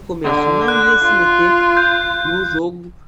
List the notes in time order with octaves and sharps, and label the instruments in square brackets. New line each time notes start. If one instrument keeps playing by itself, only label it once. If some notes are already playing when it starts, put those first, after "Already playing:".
[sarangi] D3
[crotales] F#6
[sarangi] F4
[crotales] G6